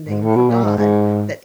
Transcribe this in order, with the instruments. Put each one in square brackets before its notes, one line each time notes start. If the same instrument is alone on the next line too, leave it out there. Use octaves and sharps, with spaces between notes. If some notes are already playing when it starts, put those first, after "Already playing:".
[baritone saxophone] G#2
A2
B2
A#2
G#2
G#2